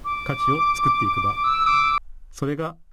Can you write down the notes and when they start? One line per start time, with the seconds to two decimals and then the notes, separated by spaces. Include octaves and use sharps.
0.05 D6
1.44 E6
1.67 D6